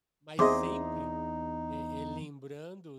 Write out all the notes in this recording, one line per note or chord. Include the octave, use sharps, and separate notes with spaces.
E2 C4 D#4 G#4 D#5 E5 C6 D6